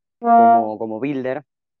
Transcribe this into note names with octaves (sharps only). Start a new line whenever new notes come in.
A#3